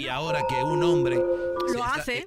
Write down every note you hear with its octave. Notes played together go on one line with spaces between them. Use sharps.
A5
A4 C5
A5
A#5
F4
A4 C5
F4 D6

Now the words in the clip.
y ahora que un hombre Lo está, hace.